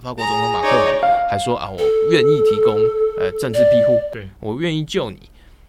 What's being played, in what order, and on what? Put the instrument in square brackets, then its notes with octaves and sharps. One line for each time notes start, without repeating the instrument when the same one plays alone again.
[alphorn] G#4 [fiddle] A#5
[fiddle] D#4 [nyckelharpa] C#5 D5
[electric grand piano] F5
[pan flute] A4
D5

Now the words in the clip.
法国总统马克宏还说啊，我愿意提供呃政治庇护，对我愿意救你。